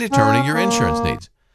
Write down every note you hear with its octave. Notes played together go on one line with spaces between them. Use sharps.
C#4
A#3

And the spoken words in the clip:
determining your insurance needs.